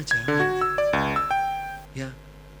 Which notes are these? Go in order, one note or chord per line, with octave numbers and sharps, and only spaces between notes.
G#6
D3
F#4
E6
D5
C#2
E6
G5